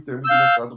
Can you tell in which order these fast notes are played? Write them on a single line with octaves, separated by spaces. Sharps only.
E6 G6 F5